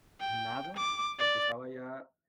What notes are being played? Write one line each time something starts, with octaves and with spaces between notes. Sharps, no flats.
G5
D6
D5